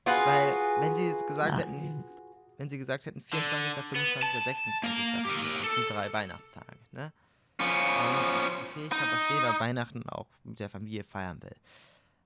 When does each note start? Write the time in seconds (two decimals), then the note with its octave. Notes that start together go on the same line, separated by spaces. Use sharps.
0.06 F4 F#4 G#4 B4
3.33 D3
3.96 B3
4.23 A5
4.83 A#3 A#5
5.25 G4 A#4
5.64 A4
7.60 F3 C#4
8.92 D#4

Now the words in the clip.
Weil, wenn sie es gesagt hätten, Nein. wenn sie gesagt hätten, 24., 25., 26. von mir aus, die drei Weihnachtstage, ne? Dann, okay, ich kann verstehen, wer Weihnachten auch mit der Familie feiern will.